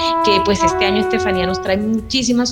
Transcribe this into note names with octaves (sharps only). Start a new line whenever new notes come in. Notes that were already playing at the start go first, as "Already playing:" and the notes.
Already playing: E4
E4
F#4